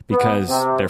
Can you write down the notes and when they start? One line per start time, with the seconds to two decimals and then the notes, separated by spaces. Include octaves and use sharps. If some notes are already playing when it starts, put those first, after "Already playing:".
0.12 B3
0.48 C3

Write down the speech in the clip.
because